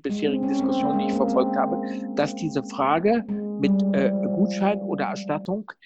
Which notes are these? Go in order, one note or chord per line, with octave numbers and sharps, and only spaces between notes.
G#3
C4
C#4
C4
A#3
G#3
A#3
C4
G#3
G3
F3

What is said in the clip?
bisherigen Diskussionen, die ich verfolgt habe, dass diese Frage mit äh, Gutschein oder Erstattung,